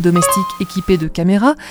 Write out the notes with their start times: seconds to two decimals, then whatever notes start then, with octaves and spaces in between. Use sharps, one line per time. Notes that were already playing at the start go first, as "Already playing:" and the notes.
0.16 D#6
0.22 C#5
0.29 C6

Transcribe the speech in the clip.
domestiques équipés de caméras,